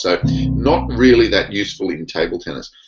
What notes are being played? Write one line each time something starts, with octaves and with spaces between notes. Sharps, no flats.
B1 D#3 A#3 C4